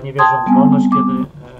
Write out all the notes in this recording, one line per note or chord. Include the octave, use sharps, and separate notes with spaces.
G5 A5 C6 D#6 G#6
G3 B3 C4 G#5
D6